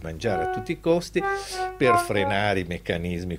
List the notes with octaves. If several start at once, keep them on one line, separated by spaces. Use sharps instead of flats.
F#4
G4
F#4
F4
C#4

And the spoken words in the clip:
mangiare a tutti i costi, per frenare i meccanismi